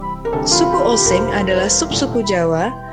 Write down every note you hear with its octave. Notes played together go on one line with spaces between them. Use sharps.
A#4
D2 C3 G3 A4
F4
G4
G4
A#4
C5
C5
C2 A#2 A3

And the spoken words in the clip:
Suku Osing adalah subsuku Jawa